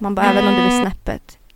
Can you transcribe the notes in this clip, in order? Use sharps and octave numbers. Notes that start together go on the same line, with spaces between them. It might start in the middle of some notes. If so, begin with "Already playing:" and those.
B3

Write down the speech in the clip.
Man bara, Mm. även om du är snäppet